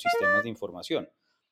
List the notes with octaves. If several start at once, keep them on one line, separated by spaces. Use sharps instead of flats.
F5
A#4
D5